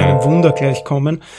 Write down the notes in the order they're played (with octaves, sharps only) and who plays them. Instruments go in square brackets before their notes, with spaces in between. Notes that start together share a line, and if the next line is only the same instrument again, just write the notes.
[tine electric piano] A4 B4 C5 D#5 F5 A5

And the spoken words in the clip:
einem Wunder gleichkommen.